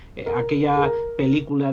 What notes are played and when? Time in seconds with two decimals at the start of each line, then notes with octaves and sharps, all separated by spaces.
0.26 A#4
0.76 G#4
0.83 A#4